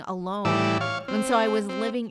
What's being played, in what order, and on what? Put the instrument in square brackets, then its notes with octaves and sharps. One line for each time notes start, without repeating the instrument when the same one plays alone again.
[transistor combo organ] A2 E3 G3 D5 E6
C#5 F5
C4
C4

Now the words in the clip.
alone. And so I was living